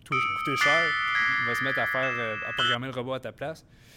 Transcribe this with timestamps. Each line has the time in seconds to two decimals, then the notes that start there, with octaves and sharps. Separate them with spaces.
0.12 D#6 E6 C#7 D7
0.61 D6 F#6 A6 B6 C7 G7
1.15 G#6 A#6 B6
2.03 E7
2.58 E6 F#6 E7 F#7 G7